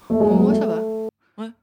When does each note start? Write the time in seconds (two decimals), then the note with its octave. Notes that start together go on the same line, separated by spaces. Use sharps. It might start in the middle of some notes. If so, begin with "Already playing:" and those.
0.10 A3
0.20 G#3
0.30 F#3
0.39 G#3
0.47 A3